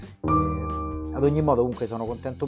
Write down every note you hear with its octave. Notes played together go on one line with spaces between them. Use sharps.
D#2 D6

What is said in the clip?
Eh, ad ogni modo comunque sono contento